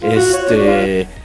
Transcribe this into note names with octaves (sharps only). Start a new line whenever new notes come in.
F4
F#4
C#5
D4
F4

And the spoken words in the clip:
Este,